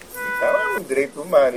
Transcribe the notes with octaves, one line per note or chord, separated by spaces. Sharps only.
B4